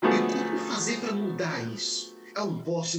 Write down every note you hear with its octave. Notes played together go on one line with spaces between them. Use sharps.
D3 F3 F#3 A3 B3 G#4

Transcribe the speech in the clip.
E como fazer para mudar isso? É um post